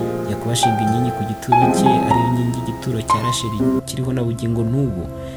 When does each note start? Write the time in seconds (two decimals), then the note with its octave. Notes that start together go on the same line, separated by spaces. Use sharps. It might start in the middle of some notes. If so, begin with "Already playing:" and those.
Already playing: A#2 F3 G#3
0.63 G5
1.52 G#5
1.61 C3 F3 G#3 G5
1.86 G#5
2.11 A#5
3.10 C6
3.59 C3 G3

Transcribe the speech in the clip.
yakubashinga inkingi ku gituro cye ariyo nkingi y'igituro cya rasheri kiriho na bugingo n'ubu.